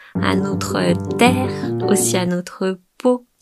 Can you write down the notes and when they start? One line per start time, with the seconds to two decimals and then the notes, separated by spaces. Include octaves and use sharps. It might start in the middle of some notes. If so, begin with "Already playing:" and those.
0.15 G2
0.33 D3 G3
0.52 G2
0.70 D3 G3
0.89 G2
1.07 D3 G3
1.26 G2
1.44 D3 G3
1.63 A#2
1.81 G3 D4 F#4 A4
2.00 A#2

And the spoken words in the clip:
à notre terre, aussi à notre peau,